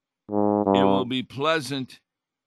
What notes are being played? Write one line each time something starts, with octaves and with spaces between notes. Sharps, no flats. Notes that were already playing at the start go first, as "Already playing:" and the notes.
G#2
G2